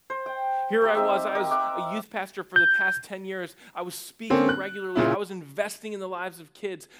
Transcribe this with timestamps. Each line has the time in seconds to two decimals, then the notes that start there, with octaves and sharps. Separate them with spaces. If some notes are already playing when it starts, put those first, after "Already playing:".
0.10 C5
0.26 G5
0.82 A#3 G4
0.95 C4 D#4 E5
1.35 G4 A#4
1.51 E5 F#5 D6
2.56 G6
4.30 D3 A#3 C4 C#4
4.49 F#6
4.95 A#2 C#3 E4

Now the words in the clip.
Here I was, I was a youth pastor for the past 10 years. I was speaking regularly. I was investing in the lives of kids.